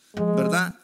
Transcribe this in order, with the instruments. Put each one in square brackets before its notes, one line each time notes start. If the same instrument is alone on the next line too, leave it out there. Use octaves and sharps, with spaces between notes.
[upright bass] F3 [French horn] G#3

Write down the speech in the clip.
¿verdad?